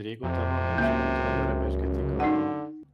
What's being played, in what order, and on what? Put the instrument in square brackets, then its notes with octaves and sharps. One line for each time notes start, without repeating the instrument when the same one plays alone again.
[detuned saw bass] F2 [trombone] C3
[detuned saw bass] C#2 [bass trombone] F#2 [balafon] A#3 E5
[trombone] D3 [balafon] D#4 F#5